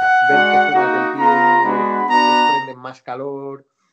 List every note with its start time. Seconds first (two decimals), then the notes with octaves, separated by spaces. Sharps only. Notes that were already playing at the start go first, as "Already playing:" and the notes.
Already playing: F#5
0.28 G#3 D4 F#4
0.72 A#3 D#4 F#4
1.18 B3 F4 A#5
1.63 G#3 B3 D4 F#4 B5
2.08 B3 D4 F#4 A#5